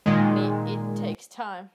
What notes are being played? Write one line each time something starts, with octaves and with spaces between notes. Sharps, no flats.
A#2 D#3 G#3